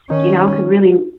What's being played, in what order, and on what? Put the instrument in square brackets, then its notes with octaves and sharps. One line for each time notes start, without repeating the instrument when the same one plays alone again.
[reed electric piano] D#3 D#4 [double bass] C#4